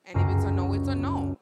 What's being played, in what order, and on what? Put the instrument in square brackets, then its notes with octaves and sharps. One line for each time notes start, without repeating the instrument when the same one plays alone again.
[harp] G1 C#2 F#2 D#5 A#5 C7